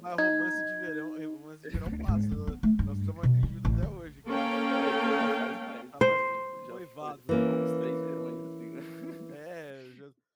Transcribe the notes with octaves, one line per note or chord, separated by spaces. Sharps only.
D#4 G#6
F#2
D2
G#2
F#2
B3
A3
G2
B2
G3
A1
D3
A#3 C#4 A4 F5 G5
C5
E3 A#3 C#4